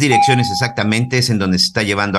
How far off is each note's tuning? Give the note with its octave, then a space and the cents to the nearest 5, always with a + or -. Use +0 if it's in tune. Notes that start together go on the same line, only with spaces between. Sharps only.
G#5 -45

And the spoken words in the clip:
direcciones exactamente es en donde se está llevando